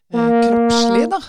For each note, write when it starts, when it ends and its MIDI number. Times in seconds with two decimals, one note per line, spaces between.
0.15 1.05 58